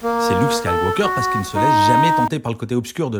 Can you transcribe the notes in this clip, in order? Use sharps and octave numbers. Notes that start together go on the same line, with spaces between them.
A#3
A4
F#4
D#4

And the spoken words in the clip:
C'est Luke Skywalker parce qu'il ne se laisse jamais tenter par le côté obscur de